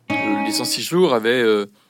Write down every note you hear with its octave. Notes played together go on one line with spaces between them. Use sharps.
C#4 D#4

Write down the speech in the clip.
les 106 jours avaient